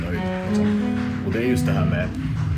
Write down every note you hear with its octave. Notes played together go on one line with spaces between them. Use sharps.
F#3
G#3
B3
B3
A3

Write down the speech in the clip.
nöjd. Liksom. Och det är just det här med